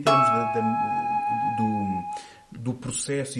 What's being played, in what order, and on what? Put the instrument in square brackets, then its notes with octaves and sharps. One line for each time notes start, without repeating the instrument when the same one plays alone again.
[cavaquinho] E5 C#6 [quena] G#5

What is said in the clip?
termos do, do processo